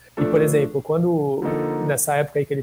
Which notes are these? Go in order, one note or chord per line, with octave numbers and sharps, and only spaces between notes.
F3 A3 D4 A4
D3 F3 A#3 D#4 A4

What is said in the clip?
E, por exemplo, quando nessa época aí que ele